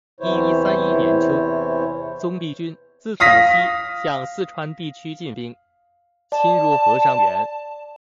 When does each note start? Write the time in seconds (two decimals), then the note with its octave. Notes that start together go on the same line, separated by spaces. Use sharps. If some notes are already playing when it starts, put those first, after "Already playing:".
0.20 E2 C3 E3 E4 C5 C#5
3.20 F5 D#6 A#6 B6
6.32 D5 A5